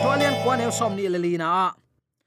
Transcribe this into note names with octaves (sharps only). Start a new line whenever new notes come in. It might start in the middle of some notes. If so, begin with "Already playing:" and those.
Already playing: A2 E3 G3
A4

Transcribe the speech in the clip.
tho alian kwa new som ni lelina